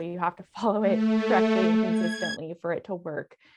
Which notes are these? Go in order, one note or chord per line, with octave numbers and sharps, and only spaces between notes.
A3
G#6